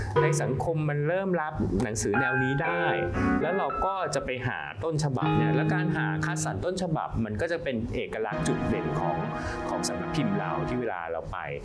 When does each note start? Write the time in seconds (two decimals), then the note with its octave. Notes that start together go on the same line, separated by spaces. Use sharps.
0.16 D3 F4 G4 A#4 B4 B5
2.14 G#5 F6 G6
2.65 F4 A4 B4 C5 G5
3.14 F#3 A3 B3 C#4
3.42 G#4
3.70 E6
5.22 D#3 G#4
8.31 D#3 E3 B3 F4 D#5 G#5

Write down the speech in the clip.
ในสังคมมันเริ่มรับหนังสือแนวนี้ได้แล้วเราก็จะไปหาต้นฉบับเนี่ยแล้วการหาคัดสรรต้นฉบับ มันก็จะเป็นเอกลักษณ์จุดเด่นของของสำนักพิมพ์เราที่เวลาเราไป